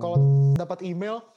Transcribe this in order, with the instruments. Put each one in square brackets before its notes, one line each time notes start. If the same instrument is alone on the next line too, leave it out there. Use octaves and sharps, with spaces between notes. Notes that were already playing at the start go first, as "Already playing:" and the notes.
[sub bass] C#3